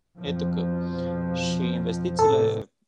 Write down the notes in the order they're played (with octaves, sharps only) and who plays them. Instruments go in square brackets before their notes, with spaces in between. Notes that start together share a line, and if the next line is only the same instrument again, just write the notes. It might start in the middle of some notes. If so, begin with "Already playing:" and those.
[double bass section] F2 B2 F3
[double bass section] E2 A2 C3 [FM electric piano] A4